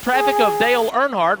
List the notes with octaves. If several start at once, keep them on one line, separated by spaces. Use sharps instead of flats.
G#4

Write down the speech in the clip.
traffic of Dale Earnhardt.